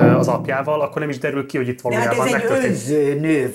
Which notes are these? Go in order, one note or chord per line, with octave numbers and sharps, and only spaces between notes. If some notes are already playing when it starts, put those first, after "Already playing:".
A#2 D#3 F3 F#3 C4 D4